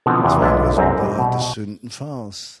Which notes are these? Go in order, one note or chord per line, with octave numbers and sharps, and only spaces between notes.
B2 D3 E3 F3 B3 C4
E2 C3 E3
B1 D3 G#3 F4 D5 E5
C2 F#2 C4 E5 A#5
G3
B2